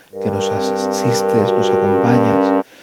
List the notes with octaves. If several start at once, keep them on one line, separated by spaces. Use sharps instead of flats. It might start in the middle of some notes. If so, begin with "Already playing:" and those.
G2 A#4
A#4
C4
A#4
A#4
A#4
F#4
A#4
C#4
A#4
C#4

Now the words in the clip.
que nos asistes, nos acompañas.